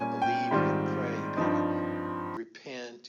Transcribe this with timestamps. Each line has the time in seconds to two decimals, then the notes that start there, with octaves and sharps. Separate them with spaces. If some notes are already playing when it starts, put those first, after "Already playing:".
Already playing: A#2 G3 A#3 C#4 G#5
0.22 G5
0.51 G#2 D#3 G3 C4 F4
1.37 G2 F3 C4 D#4